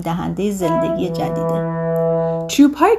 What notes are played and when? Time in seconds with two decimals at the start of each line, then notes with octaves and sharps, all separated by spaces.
0.61 E4
0.95 E3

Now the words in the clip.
دهنده زندگی جدیده. چوب های